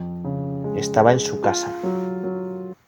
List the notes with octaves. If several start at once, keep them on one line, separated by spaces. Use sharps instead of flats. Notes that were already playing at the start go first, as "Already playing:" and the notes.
Already playing: F2
C#3
G#3
G#3
F4
F#3
F#3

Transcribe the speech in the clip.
Estaba en su casa.